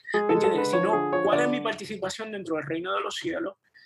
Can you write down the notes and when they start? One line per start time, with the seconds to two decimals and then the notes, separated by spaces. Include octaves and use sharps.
0.14 G#3 G#4
0.29 A4
0.35 G#3
0.44 A4
0.54 D3 B4
0.73 F3 C#5
0.93 D3 G#4
1.13 F3 C#5
1.32 D3 D5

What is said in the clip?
¿Me entiendes? Sino, ¿cuál es mi participación dentro del reino de los cielos?